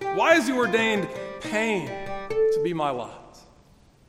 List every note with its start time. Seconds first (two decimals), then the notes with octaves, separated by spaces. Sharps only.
0.01 G4
0.31 D#4
0.63 F4
0.79 C4
0.96 C5
1.16 G3
1.44 D#4
1.87 G3
2.06 G3
2.30 A4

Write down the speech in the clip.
Why has He ordained pain to be my lot?